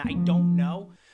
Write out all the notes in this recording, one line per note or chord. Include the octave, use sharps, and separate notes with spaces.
A#3
C#4
F3